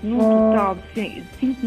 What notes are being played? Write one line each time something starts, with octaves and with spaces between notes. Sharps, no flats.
A3